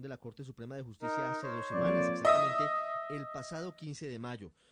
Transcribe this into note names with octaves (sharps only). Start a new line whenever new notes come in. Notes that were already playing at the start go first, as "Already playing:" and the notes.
D#4 A#4
C5 C#5
F2 A#3 D5
D#5 E5 D#6